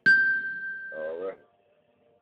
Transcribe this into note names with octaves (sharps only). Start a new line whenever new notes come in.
G6